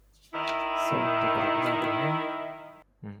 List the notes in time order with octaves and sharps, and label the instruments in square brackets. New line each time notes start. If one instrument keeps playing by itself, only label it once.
[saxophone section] D#3 E4